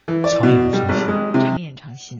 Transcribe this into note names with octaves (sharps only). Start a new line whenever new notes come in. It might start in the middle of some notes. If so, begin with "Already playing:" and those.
E3
D5
B2
G3
G#1
G#3
C3